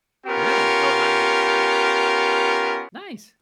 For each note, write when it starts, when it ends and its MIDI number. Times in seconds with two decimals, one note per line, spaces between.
0.26 2.83 59
0.26 2.83 61
0.26 2.83 65
0.26 2.83 67
0.26 2.83 70